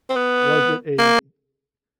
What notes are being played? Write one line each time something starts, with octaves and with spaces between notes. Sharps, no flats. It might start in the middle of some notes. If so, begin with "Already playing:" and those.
C4
B3
A#3